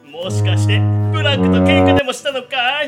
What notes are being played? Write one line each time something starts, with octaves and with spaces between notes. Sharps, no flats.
G#2
F#2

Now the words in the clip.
もしかしてブラックと喧嘩でもしたのかい？